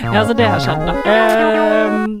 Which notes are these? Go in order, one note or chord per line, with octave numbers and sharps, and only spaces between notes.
A#2 F5
G#2 C#4
C#4
G#2
F5
C#3
B2 G#4
C#3
D#3
G#4
F3
C#4 B4
F4
F#5
F#4
F4 G#4
D#4 G#4
D#4 F#5
C#5
F#4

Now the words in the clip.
Ja, så det har skjedd, da. Uh,